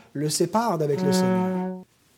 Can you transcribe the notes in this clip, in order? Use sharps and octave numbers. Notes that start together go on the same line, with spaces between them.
F#3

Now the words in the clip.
le sépare d'avec le Seigneur.